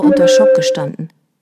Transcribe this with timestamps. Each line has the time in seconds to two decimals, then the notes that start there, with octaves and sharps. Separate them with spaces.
0.03 D4
0.10 C#5
0.18 C5